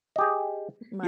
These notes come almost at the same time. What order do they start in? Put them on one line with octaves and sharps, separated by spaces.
D#5 G4 G#4